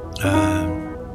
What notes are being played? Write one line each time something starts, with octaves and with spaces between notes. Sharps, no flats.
D4
D#4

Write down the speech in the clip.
uh,